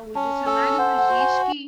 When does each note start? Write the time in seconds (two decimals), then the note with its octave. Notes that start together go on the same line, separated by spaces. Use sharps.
0.15 C#4 A5
0.46 A4 G#5
0.78 C5 F#5
0.99 F#5
1.09 F#4
1.21 G#5